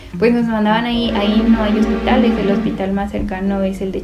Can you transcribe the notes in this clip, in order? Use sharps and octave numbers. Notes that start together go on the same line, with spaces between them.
A3 A#3 C#4 G4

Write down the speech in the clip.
pues nos mandaban ahí, ahí no hay hospitales, el hospital más cercano es el de